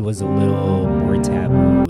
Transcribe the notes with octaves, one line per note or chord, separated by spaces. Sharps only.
G2 D3 G3 C4
D2 C3 G3 A#3
F1 F2 C3 G3